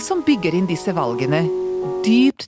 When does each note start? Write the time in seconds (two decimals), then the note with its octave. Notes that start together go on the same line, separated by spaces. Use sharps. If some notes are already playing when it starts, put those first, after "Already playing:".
Already playing: D#4 G#4 B4
0.29 G#4 B4
0.68 F#3
1.05 A#3 C#4 F#4
1.43 F#3
1.82 A#3 C#4 F#4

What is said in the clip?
som bygger inn disse valgene dypt,